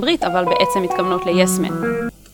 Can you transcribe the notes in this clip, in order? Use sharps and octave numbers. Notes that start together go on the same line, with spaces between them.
F5
B4
F#4
F#3
E3
A#3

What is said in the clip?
ברית, אבל בעצם מתכוונות ל-yes man.